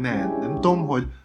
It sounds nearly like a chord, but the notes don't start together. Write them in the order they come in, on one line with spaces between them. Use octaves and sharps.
D4 C#4 G4 E4 G#3